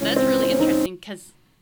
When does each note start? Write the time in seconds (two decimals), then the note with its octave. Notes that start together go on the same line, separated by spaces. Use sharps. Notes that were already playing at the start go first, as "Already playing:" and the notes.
Already playing: C#2 C#3 E3 C#4
0.16 C4
0.43 C4
0.52 C#4
0.60 C4 D#4